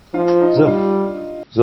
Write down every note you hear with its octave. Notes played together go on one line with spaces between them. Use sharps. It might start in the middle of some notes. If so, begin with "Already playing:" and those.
F3 F4
D#4
D#4
G3 F4